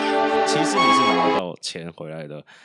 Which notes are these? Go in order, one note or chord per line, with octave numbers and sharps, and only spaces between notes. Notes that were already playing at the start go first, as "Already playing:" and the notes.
Already playing: A3 D4 G4
C4 E4 G#4 C#6